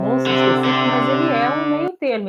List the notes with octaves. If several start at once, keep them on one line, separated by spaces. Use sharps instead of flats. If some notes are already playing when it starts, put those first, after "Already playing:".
Already playing: C3
D3
D3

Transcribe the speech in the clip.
monstro específico, mas ele é um meio termo.